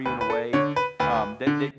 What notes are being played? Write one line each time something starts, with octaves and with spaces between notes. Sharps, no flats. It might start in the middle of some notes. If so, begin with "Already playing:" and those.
D2 B4
B4
A4
D3 C#5
B4
D2 B4
D3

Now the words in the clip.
you in a way um, that, that